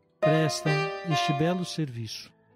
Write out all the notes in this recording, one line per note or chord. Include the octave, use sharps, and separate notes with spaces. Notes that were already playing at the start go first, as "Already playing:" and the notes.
F4 D#5
G4 D5
F4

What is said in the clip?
prestam este belo serviço,